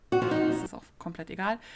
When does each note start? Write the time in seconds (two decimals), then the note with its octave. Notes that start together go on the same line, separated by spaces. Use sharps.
0.12 F#4
0.22 F3
0.31 D#4